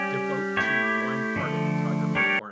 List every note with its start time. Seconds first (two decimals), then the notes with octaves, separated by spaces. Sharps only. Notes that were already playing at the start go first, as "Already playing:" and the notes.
Already playing: G3 C#4 G4
0.57 A3 E4 G4 C#5
1.36 D3 F3 A3
2.15 G3 D4 G4 A#4 C#5